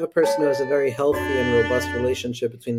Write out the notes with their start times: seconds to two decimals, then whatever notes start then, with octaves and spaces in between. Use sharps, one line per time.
0.23 C#5 G#5 A5
0.40 A#4 D5
1.12 F2 D4 F#4 D5